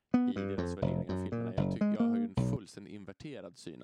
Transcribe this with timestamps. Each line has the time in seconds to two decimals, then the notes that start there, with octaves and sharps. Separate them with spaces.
0.14 B3
0.36 G2
0.58 F2
0.82 F1
1.09 F#2
1.32 A#2
1.57 F#1
1.81 G#3
2.00 A#3
2.37 B1